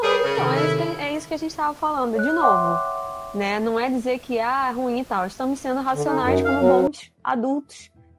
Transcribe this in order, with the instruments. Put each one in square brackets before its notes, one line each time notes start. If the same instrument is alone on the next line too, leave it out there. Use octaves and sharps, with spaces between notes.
[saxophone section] G3 G#4 [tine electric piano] A#4 C#5
[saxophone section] C#3
[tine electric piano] C3 D#3 A4
[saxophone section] E4
[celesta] C#5 F#6
C#5 E5 F#5 G5 C6 D6
[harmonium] D3
D#4
F#2
F5
F#3